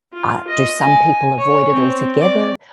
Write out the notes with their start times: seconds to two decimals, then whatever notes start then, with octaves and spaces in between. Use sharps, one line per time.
0.13 F4
0.47 D#5
0.81 G#5
1.38 C#5
1.72 C4
2.21 D5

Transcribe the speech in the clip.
Uh, do some people avoid it altogether?